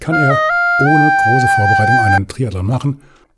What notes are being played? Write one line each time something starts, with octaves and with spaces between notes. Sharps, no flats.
F5
D#5
F5
G5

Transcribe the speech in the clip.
Kann er ohne große Vorbereitung einen Triathlon machen?